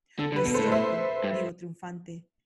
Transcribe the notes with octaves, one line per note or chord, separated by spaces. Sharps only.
D3 A4
D3
B4
B2
A2 A4 C5
C5 E5
G2